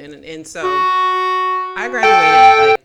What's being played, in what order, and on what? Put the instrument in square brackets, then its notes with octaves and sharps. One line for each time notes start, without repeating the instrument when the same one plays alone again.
[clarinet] F#4
[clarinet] A4 [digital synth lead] G5